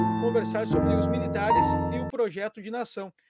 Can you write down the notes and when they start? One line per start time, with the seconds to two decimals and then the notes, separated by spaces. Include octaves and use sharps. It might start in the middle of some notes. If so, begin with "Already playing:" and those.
Already playing: A2 F3 A5
0.70 F2 D#3
1.50 A#5
1.56 F2 D#3 A5